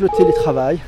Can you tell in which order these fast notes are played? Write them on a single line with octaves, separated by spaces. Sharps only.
G#5 A4 A#4